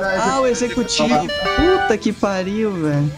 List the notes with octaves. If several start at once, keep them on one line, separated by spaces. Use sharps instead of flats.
E5
A#4
D5
G4 F#5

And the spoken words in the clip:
Ah, o executivo. Puta que pariu, velho.